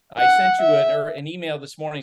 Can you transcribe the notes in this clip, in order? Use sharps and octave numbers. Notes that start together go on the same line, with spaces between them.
F#5
E5